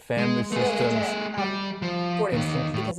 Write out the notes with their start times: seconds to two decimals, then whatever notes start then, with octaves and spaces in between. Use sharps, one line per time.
0.18 G#3
0.52 A3 G#4
1.38 G3
1.82 F3
2.33 D#2 D#3
2.74 A2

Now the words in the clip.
family systems. no, they did. Um, boarding Inten- schools because